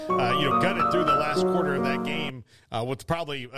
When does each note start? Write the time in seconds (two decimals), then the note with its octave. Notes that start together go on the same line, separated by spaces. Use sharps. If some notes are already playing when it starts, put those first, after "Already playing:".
Already playing: D#4
0.09 F#3 C#6
0.30 D6
0.51 A#3 D#6
0.80 E6
0.94 D#4
1.08 E6
1.36 F#3
1.78 A#3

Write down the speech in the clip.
uh, you know, gutted through the last quarter of that game uh, with probably uh,